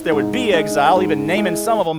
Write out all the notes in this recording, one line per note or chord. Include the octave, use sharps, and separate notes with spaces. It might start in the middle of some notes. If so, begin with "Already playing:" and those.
Already playing: D#4 E4
G#2 D#4
D#4
G#3 D4
G#2
F4
G#3 E4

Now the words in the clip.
there would be exile, even naming some of them